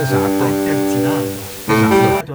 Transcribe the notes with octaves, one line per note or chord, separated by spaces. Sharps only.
G2
A2
G3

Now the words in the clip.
esatto. al terzinato. Esatto, Terzinato